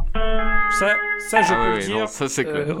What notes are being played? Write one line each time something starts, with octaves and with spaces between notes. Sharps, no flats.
A3
G#4
A5
E6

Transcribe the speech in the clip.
Ça, ça, je Ah peux ouais, le dire non, ça c'est euh, clair.